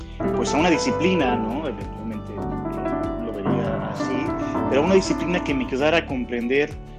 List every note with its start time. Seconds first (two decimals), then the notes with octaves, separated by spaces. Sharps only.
0.20 B1 B2 G3 E4
0.34 G4
0.47 A4
0.60 A4
0.74 B4
0.87 B4
1.01 B4
1.15 B4
1.23 G4
1.28 A1 A2 G3 A4
2.37 F#2 D3 A3 F#4
2.51 D4
2.65 E4
2.77 F#4
2.85 E4
2.92 D4
3.00 E4
3.45 G1 G2 D3 G3
4.00 D4
4.14 D4
4.28 E4
4.41 D4
4.55 F#2 F#3 A3 E4
4.66 D4
4.75 E4
5.05 E4
5.10 D4
5.22 E4
5.36 D4
5.50 D4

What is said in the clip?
pues a una disciplina, ¿no? Eventualmente eh, lo vería así, pero una disciplina que me ayudara a comprender